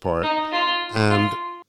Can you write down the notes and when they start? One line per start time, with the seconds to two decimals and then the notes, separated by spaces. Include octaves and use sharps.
0.23 D#4
0.52 F4
1.10 F4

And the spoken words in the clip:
part. And